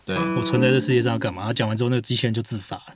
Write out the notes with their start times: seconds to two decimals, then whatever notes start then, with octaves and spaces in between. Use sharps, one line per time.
0.16 E3 F#3
0.52 A3 D4 G4 C5
0.91 C#4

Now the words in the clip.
对我存在这世界上要干嘛？”他讲完之后，那个机器人就自杀了。